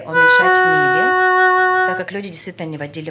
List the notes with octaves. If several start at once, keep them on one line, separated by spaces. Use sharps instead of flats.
B4
F#4